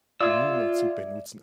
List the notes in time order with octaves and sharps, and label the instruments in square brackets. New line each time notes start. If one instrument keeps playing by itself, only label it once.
[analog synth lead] F4 [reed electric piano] D5 E5 G#6 [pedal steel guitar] E6